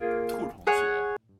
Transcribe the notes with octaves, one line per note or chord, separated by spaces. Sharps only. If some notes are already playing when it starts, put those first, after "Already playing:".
Already playing: A#3 F4 G#4
G#4 C#5 F#5